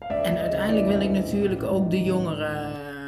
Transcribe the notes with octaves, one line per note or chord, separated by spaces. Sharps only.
F5
D2 D5 E5
D2
D#5
C#3
E3 D5
D2
D2
A1
A1
G#2
D#3
A1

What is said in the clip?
En uiteindelijk wil ik natuurlijk ook de jongere